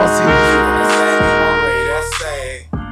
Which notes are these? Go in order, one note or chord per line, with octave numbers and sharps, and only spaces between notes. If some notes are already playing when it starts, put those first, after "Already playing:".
Already playing: G#3 D#4 F#4
A#4
A#4